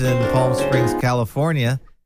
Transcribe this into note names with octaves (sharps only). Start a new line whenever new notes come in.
C4 F#4 C5
A3 D4 A#4
F#3
C#3 C5
G#3 B3 D#4 F4